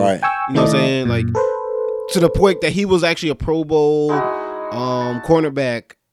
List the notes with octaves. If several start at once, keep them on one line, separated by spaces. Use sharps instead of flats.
G5 G#5 C#6 E6
D#3 A3 E4 A4 D5 D#5
F#2 A#2
A4 B4 C5
G#3 D#4 E4 F#4
A5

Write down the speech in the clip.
Right. You know what I'm saying? Like to the point that he was actually a Pro Bowl um cornerback